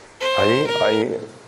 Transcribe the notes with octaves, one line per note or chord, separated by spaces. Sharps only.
C5
A#4